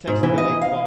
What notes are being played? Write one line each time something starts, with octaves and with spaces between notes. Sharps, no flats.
G#2
E3
D#5
F5